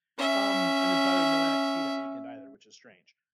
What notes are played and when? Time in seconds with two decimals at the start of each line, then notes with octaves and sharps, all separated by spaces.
0.18 C#4 E5